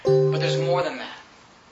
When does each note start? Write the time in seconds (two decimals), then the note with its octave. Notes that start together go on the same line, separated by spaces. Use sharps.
0.05 D3 G4 C5